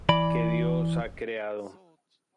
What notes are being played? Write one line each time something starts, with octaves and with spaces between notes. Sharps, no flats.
E3 D5 B5